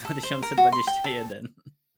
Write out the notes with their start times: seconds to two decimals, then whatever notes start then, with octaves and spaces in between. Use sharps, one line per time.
0.05 A4
0.23 C5
0.42 A#4
0.58 F#4
0.72 C6
0.87 G5
1.04 A4